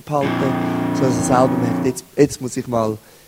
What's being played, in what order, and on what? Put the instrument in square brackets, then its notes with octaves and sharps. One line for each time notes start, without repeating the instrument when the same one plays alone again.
[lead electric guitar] F2 A#2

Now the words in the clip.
behalten, sondern dass er selber merkt, jetzt, jetzt muss ich mal